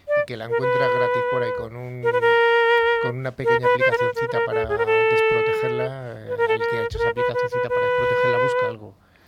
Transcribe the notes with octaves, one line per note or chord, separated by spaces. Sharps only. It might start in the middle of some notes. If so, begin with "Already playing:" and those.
D5
A#4
B4
A#4
B4
A#4
A#4
B4
C5
A#4
B4
A#4
B4
A#4
A4
G#4
A#4
A4
B4
A#4
A4
A#4
A4
A#4
B4
B4
B4
B4